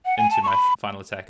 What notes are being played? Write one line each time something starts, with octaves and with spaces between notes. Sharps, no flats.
F#5
G#5
A5
C#6
B5